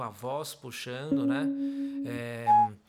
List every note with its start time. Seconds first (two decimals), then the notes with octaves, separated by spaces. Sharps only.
1.12 C#4
2.47 G#5